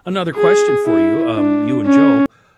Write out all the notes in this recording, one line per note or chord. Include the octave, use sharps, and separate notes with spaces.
G#4
E4
D4
C#4